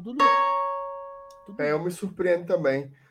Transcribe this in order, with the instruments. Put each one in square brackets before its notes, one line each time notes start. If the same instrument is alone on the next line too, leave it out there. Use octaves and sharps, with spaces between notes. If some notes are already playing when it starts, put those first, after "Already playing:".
[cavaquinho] C#5 A#5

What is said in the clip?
Tudo. tudo... É, eu me surpreendo também.